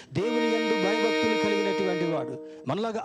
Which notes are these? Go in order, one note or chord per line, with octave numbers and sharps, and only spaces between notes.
D#4 A#4